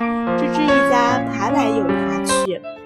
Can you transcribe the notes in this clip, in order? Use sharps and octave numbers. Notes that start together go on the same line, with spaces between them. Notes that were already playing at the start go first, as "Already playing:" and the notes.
Already playing: A#3
F3
C#4 C#5
A#2
C#4
G3
C5